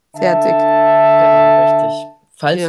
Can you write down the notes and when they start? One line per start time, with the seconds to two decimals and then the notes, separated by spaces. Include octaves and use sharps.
0.16 D3 E5 A5